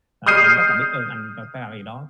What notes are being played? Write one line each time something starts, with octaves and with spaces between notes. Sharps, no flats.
D#6 F6 G6 C7 D#7